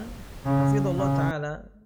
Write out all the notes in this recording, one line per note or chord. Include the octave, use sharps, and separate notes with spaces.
C#3
C#3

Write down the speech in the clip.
hafizallahu taala